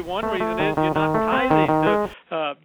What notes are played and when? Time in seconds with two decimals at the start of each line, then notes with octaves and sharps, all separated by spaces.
0.23 A3
0.40 A3
0.59 D#3
0.77 D#3
0.96 D#3
1.14 A3
1.32 C4
1.50 D#3
1.68 D#3
1.87 G#3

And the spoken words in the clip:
one reason is you're not tithing to uh,